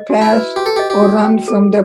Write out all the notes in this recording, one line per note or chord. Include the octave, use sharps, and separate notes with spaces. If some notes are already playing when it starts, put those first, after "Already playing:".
Already playing: D#5
F#4
E4
B4
F#4 G4
A4
G4 D#5
G4
F#4
G5
A4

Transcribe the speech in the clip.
past or run from the